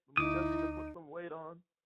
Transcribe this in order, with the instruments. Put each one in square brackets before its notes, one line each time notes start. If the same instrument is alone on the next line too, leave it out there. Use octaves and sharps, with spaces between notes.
[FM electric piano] D2 [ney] D#4 [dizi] E4 [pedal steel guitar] D6 D#6